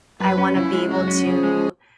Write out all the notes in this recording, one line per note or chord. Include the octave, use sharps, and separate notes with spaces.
F#2 B4
C#4
C#3 E4
G#3
F#2 F#4
C#4
C#3 G#4
G#3